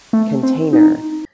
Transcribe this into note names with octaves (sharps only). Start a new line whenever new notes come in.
A3
C4
D#4